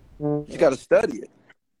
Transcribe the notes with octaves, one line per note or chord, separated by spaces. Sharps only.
D3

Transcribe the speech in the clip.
You got to study it.